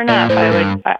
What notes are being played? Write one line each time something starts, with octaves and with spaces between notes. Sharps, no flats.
A#2 D5
A2 C5
A4
G2 A#4